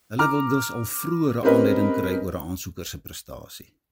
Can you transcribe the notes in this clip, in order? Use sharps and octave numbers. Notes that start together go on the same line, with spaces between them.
A#5 D6 F6
C4 C#4 G4 A#4 B4 D#5